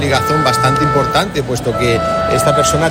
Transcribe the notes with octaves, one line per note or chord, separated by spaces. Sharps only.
A4
E5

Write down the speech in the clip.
ligazón bastante importante, puesto que esta persona